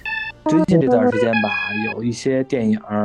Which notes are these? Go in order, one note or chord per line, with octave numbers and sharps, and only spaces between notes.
A5
D#4
E3
B3
B4
G#5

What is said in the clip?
最近这段时间吧，有一些电影、